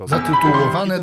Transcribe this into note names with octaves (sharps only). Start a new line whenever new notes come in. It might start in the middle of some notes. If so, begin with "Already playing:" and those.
E2 E6
B5
C3 D#3 G3
C6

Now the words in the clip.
zatytułowany